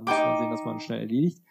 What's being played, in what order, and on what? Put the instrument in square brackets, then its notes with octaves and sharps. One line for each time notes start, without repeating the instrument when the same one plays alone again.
[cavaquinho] D#4 A#4 G5 D6